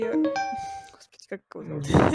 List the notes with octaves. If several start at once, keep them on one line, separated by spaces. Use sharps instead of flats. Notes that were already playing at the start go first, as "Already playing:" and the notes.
A#4
D#4
C#5
G5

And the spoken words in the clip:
Э, господи, как его зовут?